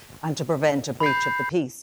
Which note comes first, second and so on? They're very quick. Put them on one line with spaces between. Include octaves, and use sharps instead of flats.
B5 C7 G6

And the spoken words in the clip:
and to prevent a breach of the peace.